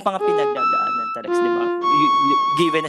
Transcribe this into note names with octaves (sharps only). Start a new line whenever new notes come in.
G#4
E6
F4
C#6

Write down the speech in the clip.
mga pinagdadaanan talaga, 'di ba? Given